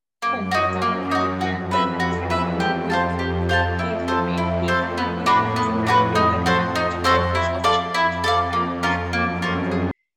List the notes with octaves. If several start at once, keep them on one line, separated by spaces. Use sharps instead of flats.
F#2 A#3
D#4 F#4
A#3
D#4 F#4
F2 F#4
B4 E5
E2 F#4
B4 E5
F2 G4
C5 F5 A5
F2 G4
C5 F5 A5
F2 E4
A4 C5
F2 E4
A4 C5
A2 B3
D4 F#4 B4
F2 B3
D4 F#4 B4
F2 D#4
F#4 A4 C5
D#4
F#4 A4 C5
E4
A4 D5 F5
F2 E4
A4 D5 F5
F2 A#3
C#4 F4 A#4
F#2 A#3
C#4 F4 A#4
G#4